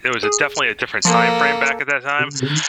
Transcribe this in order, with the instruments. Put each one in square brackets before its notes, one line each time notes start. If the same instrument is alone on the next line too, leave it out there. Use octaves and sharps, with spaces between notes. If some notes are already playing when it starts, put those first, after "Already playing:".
[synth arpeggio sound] G#4
[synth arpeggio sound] F3 [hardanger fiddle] A#3 A4